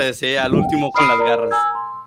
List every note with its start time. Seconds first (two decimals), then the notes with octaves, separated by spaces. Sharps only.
0.59 G5
0.94 B5 D#6 F6 C7 D7
1.18 A#4 D5 A#5
1.51 G#5 A#5 E6 G#6
1.75 C6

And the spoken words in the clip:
ese al último con las garras.